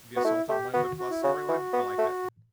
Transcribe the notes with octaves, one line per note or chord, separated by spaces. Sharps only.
B3 F#4
A3 E4
A3 G4
B3 F#4
F#4
E4
C#3 F#4
E3
B3
A3